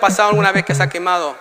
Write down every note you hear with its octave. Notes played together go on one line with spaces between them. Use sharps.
F#3
D3
E3
E3
C#3